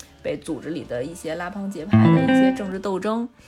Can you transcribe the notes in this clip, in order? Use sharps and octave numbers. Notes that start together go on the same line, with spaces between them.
A2
E3
C4
C4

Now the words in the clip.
被组织里的一些拉帮结派的一些政治斗争，